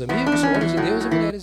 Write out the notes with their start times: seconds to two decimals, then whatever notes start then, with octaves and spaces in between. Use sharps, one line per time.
0.09 E2 B3
0.26 D4
0.32 E2
0.43 C#4
0.54 E2
0.61 E3
0.77 A2 F#3
1.00 A2
1.11 E3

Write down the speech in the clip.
amigos, são homens de Deus e mulheres